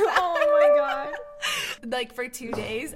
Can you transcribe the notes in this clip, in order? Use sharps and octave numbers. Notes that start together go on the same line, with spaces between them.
D5